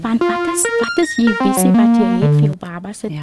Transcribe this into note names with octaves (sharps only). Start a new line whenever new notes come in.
F4
A#4
F6
A#6
A#4
C4
F#3
A#3
D3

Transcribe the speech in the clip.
Want wat is wat is jy visie wat jy het vir jou baba se Ja.